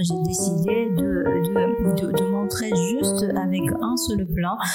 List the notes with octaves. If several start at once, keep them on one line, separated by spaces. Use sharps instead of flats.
F#4
G3
A#4
C#4
A#4
A#4
G3
A#4
F#4
A#4
G3
C#4
E4
E4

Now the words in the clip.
j'ai décidé de, de, de, montrer juste avec un seul plan